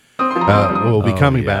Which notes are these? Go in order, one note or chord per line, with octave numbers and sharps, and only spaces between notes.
C4 D#6
F3 C6
A#5
C4 C6
D#6
G3
D#6